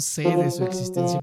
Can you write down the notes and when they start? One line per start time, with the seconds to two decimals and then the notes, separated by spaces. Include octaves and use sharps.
0.25 F3
0.37 F3
0.61 F#3
0.97 F3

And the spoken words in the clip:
sé de su existencia